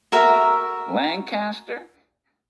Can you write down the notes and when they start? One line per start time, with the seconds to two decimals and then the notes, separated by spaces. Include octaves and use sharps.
0.12 F#4 A#4 E5